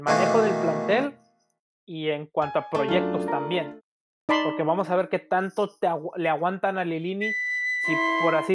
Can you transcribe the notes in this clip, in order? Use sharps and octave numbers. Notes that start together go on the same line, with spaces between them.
B2 D#3 E3 A3 A#3 D4
G#5
A3
F#2 D4 F4
A#4
D#4 D5 A5 B5 C6
B6
E4 C6